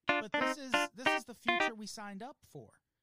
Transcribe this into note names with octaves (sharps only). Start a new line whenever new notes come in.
D4 F4
D4
C4 D#4
D4 F4
D#4 G4
F4
D#4 G4